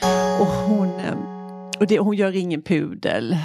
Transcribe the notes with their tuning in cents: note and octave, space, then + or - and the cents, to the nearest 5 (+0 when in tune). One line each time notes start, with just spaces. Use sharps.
F#3 +5 G#4 +0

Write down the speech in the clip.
Och hon, eh, och det, hon gör ingen pudel.